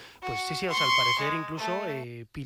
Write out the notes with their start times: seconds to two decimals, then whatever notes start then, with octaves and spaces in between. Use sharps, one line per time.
0.22 F#4
0.69 C6 C#6
1.19 G#3
1.57 A3